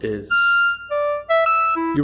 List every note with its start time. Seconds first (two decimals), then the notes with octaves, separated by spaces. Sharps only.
0.31 F6
0.91 D5
1.30 E5
1.46 E6
1.76 E4